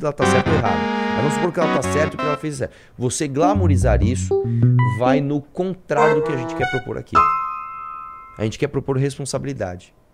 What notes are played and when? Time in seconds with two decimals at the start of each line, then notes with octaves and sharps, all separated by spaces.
0.22 G2 F#3 C4 G4
0.46 F2 G#2 C3
0.66 G#3 A#3
1.61 F#3 B3 C#4 D#4
1.84 F#2 C#4
2.19 C4 E5
3.42 D4
3.55 F#2
3.82 B1
4.02 F#2
4.31 G4
4.44 A#2
4.63 B2
4.79 B5
5.06 C4
5.98 A3 A#4 C5
6.21 E3
6.61 F#5
7.15 C6 D#6 E6